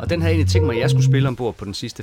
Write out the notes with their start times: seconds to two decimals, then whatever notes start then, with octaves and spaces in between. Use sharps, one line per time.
0.07 F#2
0.55 A#4
0.83 C3